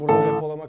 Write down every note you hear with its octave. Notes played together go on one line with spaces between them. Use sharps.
A1 A4